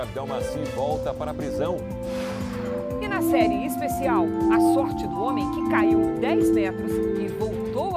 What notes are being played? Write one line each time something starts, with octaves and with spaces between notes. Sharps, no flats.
A3 B4
C5
C4
D5
B3 C5
B3
B3
B3
D4
F4
G3 C5
F4
B3
G3
B3
B3
A3 B4
B4
F4
D5
C4 D5
C4
E4 E5
C4 F5
B3 F5
G3
F4
F4
E4 G4
A3 A4
E4 A5
G5
E4 F5
D4 G5
F4
F4 G5
D4 B5
B3 C6
E4 C6
A3 G5
E5
E4
G4
A3 A4
A3 B4
E4 A4
G3
G3 A4
E4 A4
A3 A4
G4
A3 A4
G3 A4
G3
A3
C4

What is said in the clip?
Abdelmaci volta para a prisão. E na série especial, a sorte do homem que caiu 10 metros e voltou